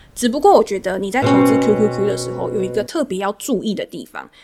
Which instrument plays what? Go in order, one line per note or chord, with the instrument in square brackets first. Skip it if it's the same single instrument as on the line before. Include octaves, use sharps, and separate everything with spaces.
[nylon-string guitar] B2 C4 C#4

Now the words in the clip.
只不过我觉得你在投资 QQQ 的时候，有一个特别要注意的地方，